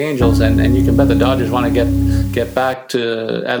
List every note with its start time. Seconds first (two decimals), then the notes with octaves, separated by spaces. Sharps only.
0.20 C2 G2 C#4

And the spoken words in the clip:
Angels, and, and you can bet the Dodgers want to get get back to at